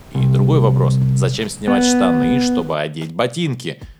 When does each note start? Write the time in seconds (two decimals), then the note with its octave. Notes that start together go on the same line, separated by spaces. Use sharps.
0.15 C2
1.68 B3